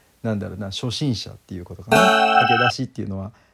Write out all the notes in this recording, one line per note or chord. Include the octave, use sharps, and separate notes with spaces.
A3 C#4 F#5 G5 E6